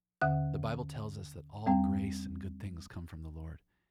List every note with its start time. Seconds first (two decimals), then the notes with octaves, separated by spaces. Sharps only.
0.21 D#2 D3 E5 F#5 F#6
1.66 E2 G3 C4 G5